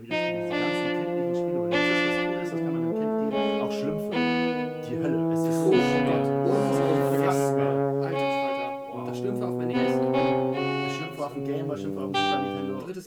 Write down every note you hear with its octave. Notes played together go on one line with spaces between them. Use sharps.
F3 D#4
D4
D4
E3
A3
G#3 C#4
E3 B3
D#3
E3
C#3 B3
C4
C#4
B2
C3 B3
C#4
C#3 F#4
C#3
G2
G2 G4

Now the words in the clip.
Videospiele diese ganzen kindlichen Spiele, wo du denkst, das ist was Cooles, das kann man dem Kind geben. Auch Schlümpfe. Die Hölle. Es ist Oh, So oh schwer. Gott. Oh, das so hab ich vergessen. Alter Falter. Wow. Das Schlümpfe auf dem NES. Ich bin Schlümpfe auf dem Game, Schlümpfe auf dem Super Nintendo. drittes